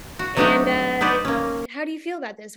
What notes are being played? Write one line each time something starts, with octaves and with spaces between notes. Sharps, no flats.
F#4
F#3 A3 D4 D#4 F#4 G4
D#4 B4 C5 D5
A#3 C#4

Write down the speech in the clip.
And uh, how do you feel about this?